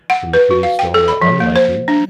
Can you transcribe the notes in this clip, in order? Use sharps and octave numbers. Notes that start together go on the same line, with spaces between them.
F#5
B4
F#4
F5
G5
A4
B5
F3
A#3
C5
D4